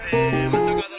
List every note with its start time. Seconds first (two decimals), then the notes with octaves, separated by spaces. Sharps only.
0.12 C3 A#4
0.32 D#4 G4
0.53 F3 G#4